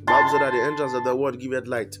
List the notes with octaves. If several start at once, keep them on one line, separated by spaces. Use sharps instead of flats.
A5 C6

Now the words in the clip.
The Bible said that the entrance of the word giveth light.